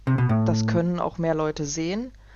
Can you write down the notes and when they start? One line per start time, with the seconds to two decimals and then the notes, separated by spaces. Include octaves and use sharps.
0.07 C3
0.18 B2
0.29 A2